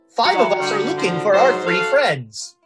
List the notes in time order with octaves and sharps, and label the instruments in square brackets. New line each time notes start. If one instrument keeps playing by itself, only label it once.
[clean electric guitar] F#4 A#5
[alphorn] D3 [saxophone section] G3
[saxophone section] A2 F3
[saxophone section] G#2 [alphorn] F#3 [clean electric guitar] C5
[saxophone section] F#4 F5 [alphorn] A4